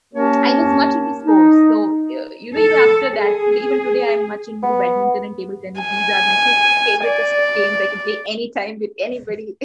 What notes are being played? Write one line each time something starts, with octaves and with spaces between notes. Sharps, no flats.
A#3 C#4 G4 A#4 C#5 A5
D#4
A4
G#4
B3
G#5
D5